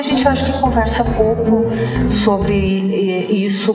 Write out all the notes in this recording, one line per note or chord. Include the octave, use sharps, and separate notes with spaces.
C4
E2
A#3
C#2
F#1
E2
A3
A#2
B2
A#1
G#3
D#2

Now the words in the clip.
gente acho que conversa pouco sobre isso